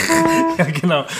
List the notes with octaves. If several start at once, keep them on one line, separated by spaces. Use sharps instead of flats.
E4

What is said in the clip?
ja genau.